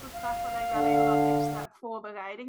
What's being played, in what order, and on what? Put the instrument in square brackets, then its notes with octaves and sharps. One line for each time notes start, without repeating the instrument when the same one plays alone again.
[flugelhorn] F5
[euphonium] D3